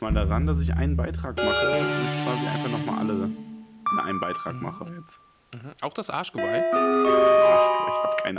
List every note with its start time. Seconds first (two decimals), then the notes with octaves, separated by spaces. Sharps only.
0.10 D#2 E3
1.38 F#4 G#4 D5 F6
1.73 D3
1.93 A5
2.88 A3
3.86 D6
6.38 F4 E5
6.73 C4 G#4 D#6
7.05 F#4 G4 D#5 C#6
7.42 G#5 B5 C6
7.85 D#5